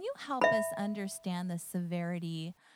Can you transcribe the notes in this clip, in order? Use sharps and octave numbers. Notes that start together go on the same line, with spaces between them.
E5 B5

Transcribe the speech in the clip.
you help us understand the severity